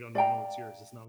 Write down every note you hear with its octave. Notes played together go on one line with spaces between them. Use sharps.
D5 F5 G5 A#5